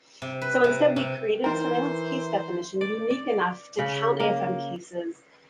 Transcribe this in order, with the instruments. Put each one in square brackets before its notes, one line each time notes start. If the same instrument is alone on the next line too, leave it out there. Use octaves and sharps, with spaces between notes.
[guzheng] C3
B4
C3
C3
[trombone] E3 [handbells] D#4 G5 [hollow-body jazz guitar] A#4 [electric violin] C5 C6
[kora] D5
D5
C#3
A#3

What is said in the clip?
So instead, we created a surveillance case definition unique enough to count AFM cases,